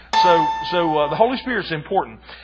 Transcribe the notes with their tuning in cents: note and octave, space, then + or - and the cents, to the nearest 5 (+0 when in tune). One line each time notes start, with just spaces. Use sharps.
A5 +20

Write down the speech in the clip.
So so uh, the Holy Spirit's important.